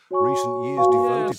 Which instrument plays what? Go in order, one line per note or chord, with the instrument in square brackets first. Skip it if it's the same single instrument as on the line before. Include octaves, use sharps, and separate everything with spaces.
[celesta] F#4 C#5 G#5 C#6
F#4 B4 F5 G#5 C#6